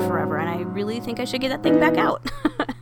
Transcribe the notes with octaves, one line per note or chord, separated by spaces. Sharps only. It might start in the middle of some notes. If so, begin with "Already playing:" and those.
Already playing: G#2 F#3 C#4 F#4
E3 B3 D#4